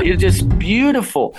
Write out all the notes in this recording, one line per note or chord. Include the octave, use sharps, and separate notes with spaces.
G3
F2
F#2
A#2
G3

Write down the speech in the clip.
It's just beautiful.